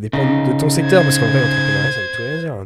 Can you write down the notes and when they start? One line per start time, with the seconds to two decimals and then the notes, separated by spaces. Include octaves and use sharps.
0.13 C#3 D#4
0.81 C5 G#6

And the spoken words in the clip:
dépendre de ton secteur. Parce qu'en vrai, l'entrepreneuriat, ça veut tout rien dire. Hein.